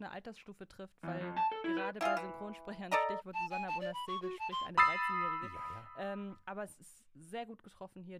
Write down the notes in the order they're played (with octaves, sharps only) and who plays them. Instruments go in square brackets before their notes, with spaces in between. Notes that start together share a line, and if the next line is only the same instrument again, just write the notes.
[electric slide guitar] E2
F2
A5
A4
E4
B4
[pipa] E4 F4 G#4 F5
E3
A4 D5 D#5 A#5
[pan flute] A5
G#5
A5
D5
B5
C#6
F#4
A5
C6
[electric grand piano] B5 D#6 E6 A6 C7